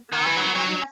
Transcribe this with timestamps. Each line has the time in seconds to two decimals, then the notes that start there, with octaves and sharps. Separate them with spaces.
0.13 D#3
0.26 E3
0.37 F#3
0.55 F#3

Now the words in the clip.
trabajo honorario es la